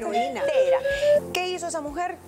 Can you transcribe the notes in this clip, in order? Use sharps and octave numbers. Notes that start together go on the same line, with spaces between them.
F5
C#5
C5
C5
C5
C#5
D5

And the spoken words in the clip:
Heroína. entera. ¿Qué hizo esa mujer?